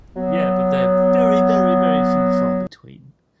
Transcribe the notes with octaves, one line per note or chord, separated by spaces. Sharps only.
F#3 B3